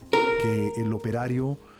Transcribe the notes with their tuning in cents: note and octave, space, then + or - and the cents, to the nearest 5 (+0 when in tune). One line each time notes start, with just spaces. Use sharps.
A#4 -5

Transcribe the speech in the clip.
que el operario